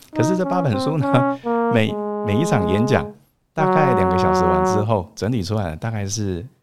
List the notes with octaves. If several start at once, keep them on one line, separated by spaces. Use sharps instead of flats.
D#4
C#4
C4
C#4
A#3
G#3
F#3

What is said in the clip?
可是这八本书呢，每每一场演讲。大概两个小时完之后，整理出来大概是